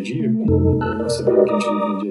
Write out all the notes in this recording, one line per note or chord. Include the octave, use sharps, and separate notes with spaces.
A3
F2 D#4 A4
A5 E6 F#6
A#4 D5
F#4 G4 A#4 B4 D5 D#5
D5 A#5 D6 D#6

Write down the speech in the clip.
dia comum, ou nossa vida que a gente vive no dia